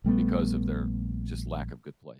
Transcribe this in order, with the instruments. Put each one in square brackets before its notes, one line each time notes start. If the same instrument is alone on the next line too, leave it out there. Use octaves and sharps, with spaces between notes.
[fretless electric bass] A#1 G3 A3 B3